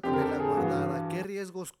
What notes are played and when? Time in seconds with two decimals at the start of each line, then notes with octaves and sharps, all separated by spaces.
0.03 F2 D3 G4
0.13 A#4
0.21 A4
0.40 G#4
0.57 G2 E3 F#4